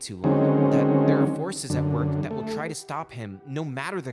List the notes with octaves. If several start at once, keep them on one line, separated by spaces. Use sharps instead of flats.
D3 D#3 F#3 G#3 C4 C#4
F#2 D3
A3